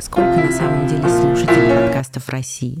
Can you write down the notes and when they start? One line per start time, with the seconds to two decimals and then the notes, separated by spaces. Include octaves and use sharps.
0.16 C3 F3 F4
0.38 E4
0.59 C3 F3
1.03 A#2 F3
1.48 A#2 F3 E4
1.69 C#4